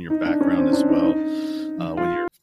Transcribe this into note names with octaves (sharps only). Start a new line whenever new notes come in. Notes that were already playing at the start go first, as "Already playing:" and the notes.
D#4
D4
C#4
C4
D4
D#4
D#4
F4